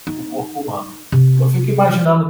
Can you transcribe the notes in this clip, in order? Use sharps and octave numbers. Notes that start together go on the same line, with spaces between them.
D#4
C3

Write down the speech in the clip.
o corpo humano. Eu fico imaginando,